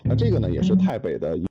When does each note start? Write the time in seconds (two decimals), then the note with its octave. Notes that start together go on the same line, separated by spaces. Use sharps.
0.05 D2 A2 D#3 C4
0.61 F#3 G3